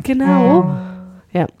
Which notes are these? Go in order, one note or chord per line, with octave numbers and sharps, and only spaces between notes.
F#3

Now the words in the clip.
Genau. Ja.